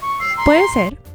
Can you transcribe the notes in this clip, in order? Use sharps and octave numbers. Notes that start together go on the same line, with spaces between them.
C#6
E6 C7
A#5 C6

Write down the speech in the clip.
Puede ser,